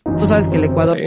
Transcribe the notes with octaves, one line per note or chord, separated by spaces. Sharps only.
G1 F#2 E3 D#4
C4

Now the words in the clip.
Tú sabes que el Ecuador Sí.